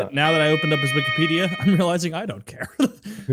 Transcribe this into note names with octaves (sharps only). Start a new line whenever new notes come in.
D#5 C#7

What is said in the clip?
don't- Now that I opened up his Wikipedia, I'm realizing I don't care.